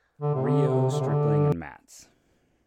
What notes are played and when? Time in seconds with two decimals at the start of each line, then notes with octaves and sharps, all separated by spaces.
0.21 D3
0.35 C3
0.45 D3
0.68 C3
0.91 D3
1.00 C3
1.08 D3